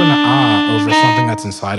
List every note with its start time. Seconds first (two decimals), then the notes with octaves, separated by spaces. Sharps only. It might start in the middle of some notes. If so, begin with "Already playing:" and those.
Already playing: D4
0.89 D#4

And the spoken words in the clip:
and ah over something that's inside